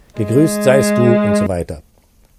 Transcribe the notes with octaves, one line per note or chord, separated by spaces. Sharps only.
G#3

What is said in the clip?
Gegrüßt seist du und so weiter.